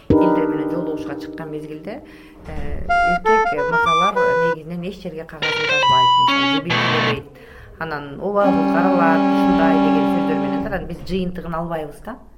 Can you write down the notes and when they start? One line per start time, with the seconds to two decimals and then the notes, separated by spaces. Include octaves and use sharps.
0.10 D4 D#4 G4 A#4 B4
2.90 F5
3.25 A4
3.45 F5
3.57 B4
3.71 A#4
3.86 D6
4.16 B4
5.43 A#4 B4
5.69 C5
5.83 B5
6.28 C#4
6.70 B2 A3
8.41 G3 C#4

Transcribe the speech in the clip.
элдер менен жолугушууга чыккан мезгилде э, эркек мырзалар негизинен эч жерге кагазын жазбайт мисалы же белгилебейт. Анан ооба бул каралат ушундай деген сөздөр менен да анан биз жыйынтыгын албайбыз да